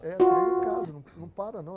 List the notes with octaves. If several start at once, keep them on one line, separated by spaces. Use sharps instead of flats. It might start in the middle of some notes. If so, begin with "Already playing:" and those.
F4 F#4